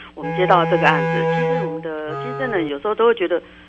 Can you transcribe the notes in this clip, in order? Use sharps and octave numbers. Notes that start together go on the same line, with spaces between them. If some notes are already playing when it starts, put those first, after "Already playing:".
E3
C#3
D3